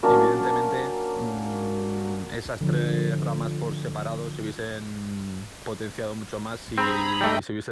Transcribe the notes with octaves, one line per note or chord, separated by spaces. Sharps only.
F#3 A#3 C#4 D4
D3 F3
C4 G#4 A#5 B5
G3 A3 D#5 G5